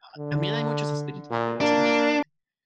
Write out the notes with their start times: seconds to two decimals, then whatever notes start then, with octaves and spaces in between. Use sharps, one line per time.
0.17 D3
1.30 A#2
1.60 A#3 D4